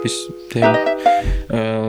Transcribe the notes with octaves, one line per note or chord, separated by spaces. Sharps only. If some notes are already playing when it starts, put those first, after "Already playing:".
Already playing: F4 G#4 B4
D#4 G4 B4 E5
D#5
E5
F5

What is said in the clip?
Biz deyim, ə,